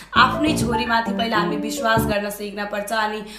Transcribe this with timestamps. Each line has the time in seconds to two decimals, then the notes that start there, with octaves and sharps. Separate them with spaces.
0.16 A1
0.34 E5
0.46 A#1
0.60 D2
0.73 A5
0.86 A6
1.06 G3
1.19 F#7
1.35 F3
1.49 D4
1.77 C#5
1.96 D2